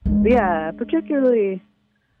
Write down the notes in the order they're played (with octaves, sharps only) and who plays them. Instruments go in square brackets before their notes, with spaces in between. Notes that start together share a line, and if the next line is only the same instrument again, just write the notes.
[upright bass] G#3 D4